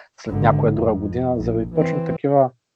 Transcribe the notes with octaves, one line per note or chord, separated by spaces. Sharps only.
G#1 D3
F2
A#1
E3 C4